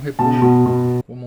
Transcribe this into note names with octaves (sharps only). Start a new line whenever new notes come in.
B2 A5
B2
B2